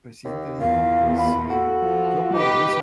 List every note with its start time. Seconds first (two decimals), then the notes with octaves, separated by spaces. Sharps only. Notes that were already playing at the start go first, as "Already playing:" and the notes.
0.24 D#2
0.61 E2 A#2 F5
1.18 F4 B5
1.50 F#4 A4
1.82 F3
2.33 D#4 G4 B4 D6